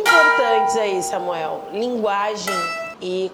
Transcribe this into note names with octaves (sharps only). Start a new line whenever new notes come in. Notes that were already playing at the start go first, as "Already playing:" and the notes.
A#4 G5 B5 F6
E5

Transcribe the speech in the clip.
importantes aí, Samuel. Linguagem e